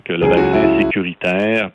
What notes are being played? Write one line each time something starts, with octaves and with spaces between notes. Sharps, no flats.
C#2 C#3 F#3 C#4 G#4
F#4
E4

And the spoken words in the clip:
que le vaccin est sécuritaire